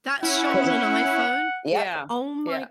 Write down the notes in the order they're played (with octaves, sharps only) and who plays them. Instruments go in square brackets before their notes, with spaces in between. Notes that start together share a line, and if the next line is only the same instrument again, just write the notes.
[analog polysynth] C#4 E4 [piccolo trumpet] F#5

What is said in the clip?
That's shot on an iPhone. Yeah, Oh my Yeah.